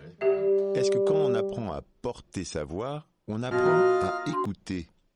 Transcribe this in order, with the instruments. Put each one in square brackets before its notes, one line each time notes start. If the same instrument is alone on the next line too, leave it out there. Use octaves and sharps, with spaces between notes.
[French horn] G3 [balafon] G4 E5
[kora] B2 [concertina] F4 D#5 F6
[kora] A#4 B4
[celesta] D4 F#4 C6